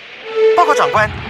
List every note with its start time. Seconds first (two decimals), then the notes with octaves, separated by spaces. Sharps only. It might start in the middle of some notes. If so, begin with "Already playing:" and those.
0.22 A4
0.51 B4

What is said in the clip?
报告长官，